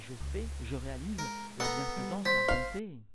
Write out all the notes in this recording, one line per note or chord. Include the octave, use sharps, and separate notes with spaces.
C#2
G#3 A#4
B3 A4 A#5
G3
C5 B6
G1 F5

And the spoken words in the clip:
je fais, je réalise la bienfaisance, la bonté.